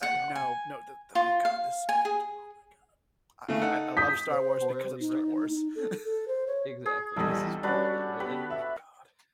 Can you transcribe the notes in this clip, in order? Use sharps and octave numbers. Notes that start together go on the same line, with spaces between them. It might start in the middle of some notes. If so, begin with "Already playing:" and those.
F#5
G#5
F4
F5
G#5
G#4
C#3 A3
D#4 A4 F#5
D#6 G6 B6
C5
D#4
D#4
A4
A4
C5
C#5
G#4
A#1 E2 G3 A4 D#5
G3 C#4 D4 F#4 B4
B3 G4 B4
E5